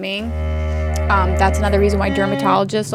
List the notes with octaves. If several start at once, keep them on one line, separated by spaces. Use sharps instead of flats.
D#2
C#4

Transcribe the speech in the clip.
me. Um, that's another reason why dermatologists